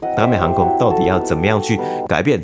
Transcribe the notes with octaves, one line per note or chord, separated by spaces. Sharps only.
F#3 C4 E4 D#5 F#5
C5 E5
G4
F#3 C4 E4 F#4
F#4 A4
G3 B3 D#4
G3 B3 D#4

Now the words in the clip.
达美航空到底要怎么样去改变？